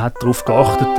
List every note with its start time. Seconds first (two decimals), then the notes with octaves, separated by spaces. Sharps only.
0.16 B4
0.26 C5
0.37 D5
0.48 E4 G4 E5
0.68 C4 C5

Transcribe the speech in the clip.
hat darauf geachtet,